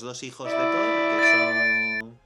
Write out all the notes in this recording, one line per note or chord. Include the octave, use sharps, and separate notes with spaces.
E4 D5 E5
A6 D7